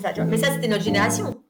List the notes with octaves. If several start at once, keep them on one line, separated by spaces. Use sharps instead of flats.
E3 A3 C4
A2 F#3 A#3 D4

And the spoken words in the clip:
ça. Mais ça, c'était notre génération.